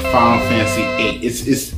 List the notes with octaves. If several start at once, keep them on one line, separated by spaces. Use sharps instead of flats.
C5 E5